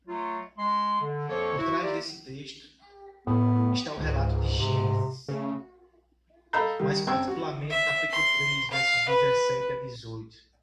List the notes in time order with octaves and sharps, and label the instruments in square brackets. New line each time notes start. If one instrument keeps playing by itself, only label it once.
[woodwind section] F#3 A3 F4
G#3 C6
D3
F2 F3 A#3 A4 C5 C#5
E4 F#4
A#3 E4 F4 G4 A#4 D5
[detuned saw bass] A2 [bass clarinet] B3
[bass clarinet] C#2 [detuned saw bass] G#2
[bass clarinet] C3
[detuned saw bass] C#3 [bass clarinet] A3
[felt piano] A4 D#5 F5 A#5 B5 G6
D#3 G3
F#1 C4 G5 E6 G#6
F#4
[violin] E5
C6
F5
B4